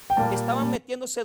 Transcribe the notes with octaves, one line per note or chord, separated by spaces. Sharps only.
G5
A#2 G3 A#3 A5
A#2 G3